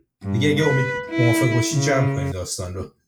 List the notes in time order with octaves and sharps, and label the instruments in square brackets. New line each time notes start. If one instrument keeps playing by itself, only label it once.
[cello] G2
B4
E4
C#3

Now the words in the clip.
دیگه اگه امید موافق باشی جمع کنیم داستان رو.